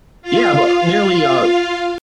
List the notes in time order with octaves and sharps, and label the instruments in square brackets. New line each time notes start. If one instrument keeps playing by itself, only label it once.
[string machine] F4 F5